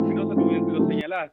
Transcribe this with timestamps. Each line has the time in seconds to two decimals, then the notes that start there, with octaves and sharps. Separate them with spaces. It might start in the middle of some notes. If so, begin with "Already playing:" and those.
Already playing: G#2 E3 A3 C4 F4
0.36 G#2 E3 A3 C4 F4
0.79 D#3 F#3 A3